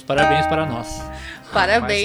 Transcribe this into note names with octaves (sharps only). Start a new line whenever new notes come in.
D#4 G5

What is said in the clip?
Parabéns para nós. Parabéns.